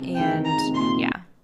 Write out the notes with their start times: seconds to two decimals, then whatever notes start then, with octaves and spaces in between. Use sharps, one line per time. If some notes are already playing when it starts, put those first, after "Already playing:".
Already playing: C3
0.15 D#3 G5
0.30 C3
0.45 A#5
0.57 D#3
0.66 C3
0.74 A#2 C6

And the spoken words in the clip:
And yeah,